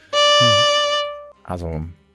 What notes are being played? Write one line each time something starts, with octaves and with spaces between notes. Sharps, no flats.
D5